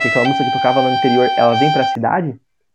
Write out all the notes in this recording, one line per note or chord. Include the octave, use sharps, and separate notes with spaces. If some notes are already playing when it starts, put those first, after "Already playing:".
Already playing: E5
G5
G5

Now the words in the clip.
que aquela música que tocava no interior, ela vem pra cidade,